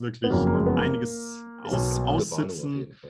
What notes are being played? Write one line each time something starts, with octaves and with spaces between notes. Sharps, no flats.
B3
F#1 F2 C#3 F#3 A#3
A#3
G#3
B3
A#3
B1 B2 F#3